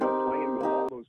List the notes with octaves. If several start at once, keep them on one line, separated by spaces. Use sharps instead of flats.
C4 D#4 G4 A#4
A#3 D#4 G4